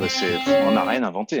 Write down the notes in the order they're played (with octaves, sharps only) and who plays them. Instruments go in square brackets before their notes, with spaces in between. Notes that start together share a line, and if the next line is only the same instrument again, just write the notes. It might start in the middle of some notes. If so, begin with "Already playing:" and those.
Already playing: [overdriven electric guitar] C4
[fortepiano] C#4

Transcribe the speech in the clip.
Bah on n'a rien inventé.